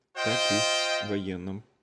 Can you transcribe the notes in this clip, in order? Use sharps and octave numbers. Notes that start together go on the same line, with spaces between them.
F4 C5 D#5 G5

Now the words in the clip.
так и военном